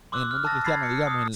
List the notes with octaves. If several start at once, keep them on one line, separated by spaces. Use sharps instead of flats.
C6 D6 E6 F#6
F6
A5 D6 E6 A6 A#6
B5 F6 G#6 A6 B6 C7
G6 C#7
D#6 C7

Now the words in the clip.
En el mundo cristiano, digamos.